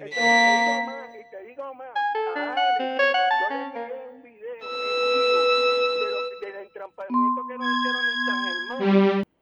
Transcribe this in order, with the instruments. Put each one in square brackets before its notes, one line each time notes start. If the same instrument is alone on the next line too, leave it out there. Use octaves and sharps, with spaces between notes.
[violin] A#3 B6
[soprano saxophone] G#5
A4
D4
F#5
C4
C#5
F#5
A5
C#4
A#3
[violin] B4 E6
[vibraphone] B3 C6
[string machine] G#6
G3